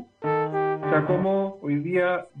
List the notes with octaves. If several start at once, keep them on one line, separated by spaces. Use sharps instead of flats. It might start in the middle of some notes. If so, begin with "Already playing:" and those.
D#3 A4
G4
D3 G4
D#3
D3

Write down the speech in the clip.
O sea, cómo hoy día